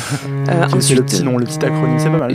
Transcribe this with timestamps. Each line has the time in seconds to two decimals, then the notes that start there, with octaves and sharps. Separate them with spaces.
0.18 C#3
1.47 D#3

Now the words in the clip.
Euh, C'est- c'est le petit nom, le petit acronyme, c'est pas mal.